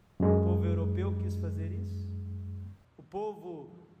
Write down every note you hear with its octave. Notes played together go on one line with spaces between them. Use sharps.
F#2 G#3